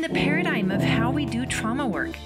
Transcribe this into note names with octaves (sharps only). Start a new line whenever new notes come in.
D#3 F#3 A3 C#4 F4
E2 C3 E3